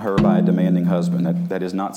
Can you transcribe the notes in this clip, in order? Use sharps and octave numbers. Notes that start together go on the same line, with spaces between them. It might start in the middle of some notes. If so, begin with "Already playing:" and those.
F3 G#3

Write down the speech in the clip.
her by a demanding husband. That, that is not